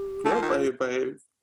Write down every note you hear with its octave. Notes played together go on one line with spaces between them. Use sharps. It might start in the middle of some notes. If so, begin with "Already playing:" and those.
Already playing: G4
A3 F4
F3
D#3
D3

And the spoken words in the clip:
Ne? Bei, bei